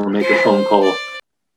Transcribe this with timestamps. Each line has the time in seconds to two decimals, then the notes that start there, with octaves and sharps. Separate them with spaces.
0.20 C5
0.83 D5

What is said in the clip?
or make a phone call.